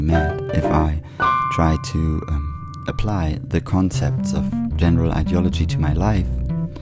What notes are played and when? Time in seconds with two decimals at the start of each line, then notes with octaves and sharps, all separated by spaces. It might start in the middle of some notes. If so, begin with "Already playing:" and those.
0.11 G3 E5 F#5 G6
0.29 G4
0.49 D5
0.62 G3 D4 D#4 F4
1.20 C6 D6 F#6
3.94 C3
4.18 G3
4.52 A#3
4.71 D#2
4.88 B2
5.06 F1
5.26 G3
5.52 E2
5.69 C#3
5.91 A#1
6.15 B1
6.49 E3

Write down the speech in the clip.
mad. If I try to um, apply the concepts of general ideology to my life,